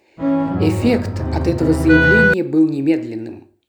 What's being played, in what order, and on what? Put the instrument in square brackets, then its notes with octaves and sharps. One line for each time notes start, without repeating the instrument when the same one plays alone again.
[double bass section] E3 C#4
F2 G#2 F#3
F#1 F2 G#2
D#2 C3
D#2 C3 E3
[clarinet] B4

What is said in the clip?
Эффект от этого заявления был немедленным.